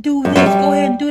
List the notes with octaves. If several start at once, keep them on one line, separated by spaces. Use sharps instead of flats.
F#2
F#2
G3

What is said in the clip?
do this. Go ahead and do